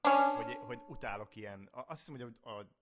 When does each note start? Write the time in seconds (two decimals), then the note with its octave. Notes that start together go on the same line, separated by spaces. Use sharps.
0.05 C#4 D4